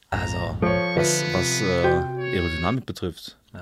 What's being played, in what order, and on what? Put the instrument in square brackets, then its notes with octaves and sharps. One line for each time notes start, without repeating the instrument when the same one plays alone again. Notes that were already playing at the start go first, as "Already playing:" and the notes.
[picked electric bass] A#1 F2 G#2 [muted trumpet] A#5
[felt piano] F3 C#5 [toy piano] A4 C5 [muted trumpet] C#6
[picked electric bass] D3 [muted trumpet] B3 [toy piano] F4 B4 E5
[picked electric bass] C3
[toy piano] F#4 [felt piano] G5 G6
[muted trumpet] C#5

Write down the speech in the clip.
Also, was, was äh, Aerodynamik betrifft, ja.